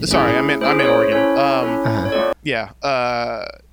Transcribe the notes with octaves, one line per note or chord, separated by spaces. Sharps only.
A3 C#4 E4 G#4
A3 C#4 E4 G#4 C5
C#5
C5
C#4 E4 A4 C#5
C#4 E4 A4
C#5
A3 C4 F4 A4 D5